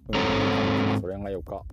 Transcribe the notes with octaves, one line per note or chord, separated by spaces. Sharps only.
G#2 C4 A4 C#5 A#5